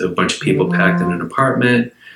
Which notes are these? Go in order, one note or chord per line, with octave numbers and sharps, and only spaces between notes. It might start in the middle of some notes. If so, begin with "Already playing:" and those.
D3
D3
F3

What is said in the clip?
a bunch of people packed in an apartment.